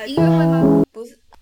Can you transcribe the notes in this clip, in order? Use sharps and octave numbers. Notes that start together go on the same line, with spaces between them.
E3
G#3 C#4